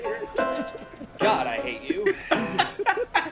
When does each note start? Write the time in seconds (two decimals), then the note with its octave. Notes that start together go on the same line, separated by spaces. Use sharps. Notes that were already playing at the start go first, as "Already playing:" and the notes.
0.04 C#5 A5
0.38 C4 E4 C5 F5 F#6
1.20 C3 E3 C#4 G4 G#4
1.58 C#4
2.35 C3 E3